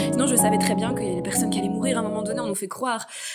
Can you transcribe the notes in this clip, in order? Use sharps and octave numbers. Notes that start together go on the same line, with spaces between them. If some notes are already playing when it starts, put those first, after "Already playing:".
Already playing: G#1 F#2 D#3 F#3 C#5
F#1 F#2 F#3 D#4 G#5
C#2 B2 G#3 B3
F#1 F#2 C#3 B3 D#4 F#5
F#5
G#2 F#3 B3 D#5
D#5
D#3 C#5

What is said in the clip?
Sinon, je savais très bien qu'il y a des personnes qui allaient mourir à un moment donné. On nous fait croire